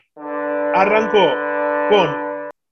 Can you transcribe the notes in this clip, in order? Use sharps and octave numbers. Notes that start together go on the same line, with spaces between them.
D3 D4 B4